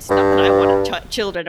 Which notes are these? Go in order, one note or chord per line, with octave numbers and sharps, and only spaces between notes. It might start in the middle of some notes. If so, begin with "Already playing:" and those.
G2